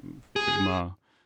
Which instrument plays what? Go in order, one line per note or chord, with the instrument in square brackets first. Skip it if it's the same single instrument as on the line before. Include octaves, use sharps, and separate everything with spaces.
[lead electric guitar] G#4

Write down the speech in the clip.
für immer